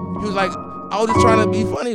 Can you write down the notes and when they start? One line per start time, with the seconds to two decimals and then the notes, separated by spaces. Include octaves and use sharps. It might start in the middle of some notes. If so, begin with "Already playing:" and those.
Already playing: F#2 C#3 F3 G#3 A#5 C#6
0.16 C#6
0.41 D#6
1.09 B5
1.15 G#2 F#3 C#6